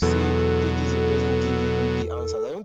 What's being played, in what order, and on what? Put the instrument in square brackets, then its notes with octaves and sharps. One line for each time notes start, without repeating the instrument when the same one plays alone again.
[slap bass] E2 [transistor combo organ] B2 F#3 [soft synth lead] A4